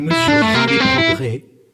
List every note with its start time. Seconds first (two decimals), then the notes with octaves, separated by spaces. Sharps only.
0.11 E4
0.28 D4
0.42 A3
0.54 A#3
0.67 A#3
0.80 C4
0.98 E4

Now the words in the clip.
mesurera les progrès